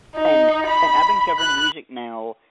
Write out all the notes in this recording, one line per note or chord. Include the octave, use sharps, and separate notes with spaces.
D#4
B5
F#6